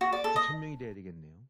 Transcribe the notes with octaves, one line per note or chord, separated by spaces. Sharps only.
F#4
D5
A4
D#5